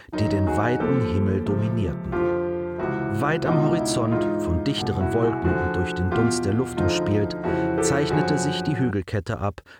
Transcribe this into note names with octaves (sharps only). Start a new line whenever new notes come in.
F#2 D#3 D#4
F#4 G#4
D#2 D3 F3 G4 A4
C#2 C3 F3
F2 D3 F3 F4 G4
C#2 C3 E3 E4 F#4
C#2 B2 D#4 F4
E4
G#2 E3 D#4 F4
C2 B2
E4 F#4
F#4 G#4
D2 D3 F3 F#4 G#4
E2 B2 F4 G4
D2 D3 F3 D#4 F4
F2 C#3 E3 E4 F#4
G4 A4
F#2 D3 F3 F#4 G#4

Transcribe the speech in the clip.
die den weiten Himmel dominierten. Weit am Horizont, von dichteren Wolken und durch den Dunst der Luft umspielt, zeichnete sich die Hügelkette ab,